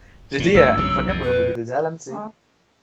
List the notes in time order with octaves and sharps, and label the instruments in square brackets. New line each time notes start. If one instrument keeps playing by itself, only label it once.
[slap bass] A2
[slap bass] A1 G2 [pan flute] E6
[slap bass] B1 C#3
F2 B2
[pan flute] B4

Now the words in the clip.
jadi ya eventnya belum begitu jalan sih Oh.